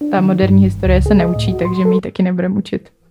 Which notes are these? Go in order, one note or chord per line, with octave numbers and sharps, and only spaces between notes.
D4
D#3
G2
G1
C#2
G#4
D#5
A2
F#4
C6
A4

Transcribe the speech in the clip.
Ta moderní historie se neučí, takže my ji taky nebudeme učit.